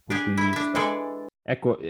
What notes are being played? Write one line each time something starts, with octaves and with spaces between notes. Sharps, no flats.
D4 G4 G#4
E4
D4 E5
E3 G#3 G#4 A4 D5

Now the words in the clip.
punto di vista. Ecco,